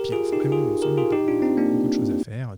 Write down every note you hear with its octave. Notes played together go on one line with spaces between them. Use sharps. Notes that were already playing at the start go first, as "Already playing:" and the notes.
Already playing: G4 A#4
F4 G#4
D#4 G4
F4 G#4
G4 A#4
F4 G#4
D#4 G4
D4 F4
C4 D#4
A#3 D4